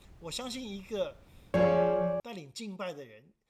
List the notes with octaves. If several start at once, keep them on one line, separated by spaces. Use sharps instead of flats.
F3 G#4 C#5 D5 G#5